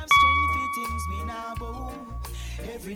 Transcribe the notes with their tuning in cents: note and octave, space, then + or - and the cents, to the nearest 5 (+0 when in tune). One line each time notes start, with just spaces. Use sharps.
C#6 +30